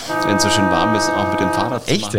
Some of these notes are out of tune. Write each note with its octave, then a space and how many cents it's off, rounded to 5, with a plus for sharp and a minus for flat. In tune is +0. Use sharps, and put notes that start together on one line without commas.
F3 -45 D#4 +15